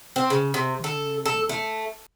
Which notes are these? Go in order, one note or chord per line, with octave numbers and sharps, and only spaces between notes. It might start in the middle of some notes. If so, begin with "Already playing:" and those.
C4
C#3
C3
A4
A4
A3